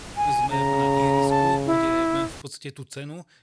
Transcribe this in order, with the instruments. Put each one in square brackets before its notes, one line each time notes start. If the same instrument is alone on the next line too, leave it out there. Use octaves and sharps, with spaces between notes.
[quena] G#5
[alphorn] C#3 [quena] A#5
[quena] A5
E4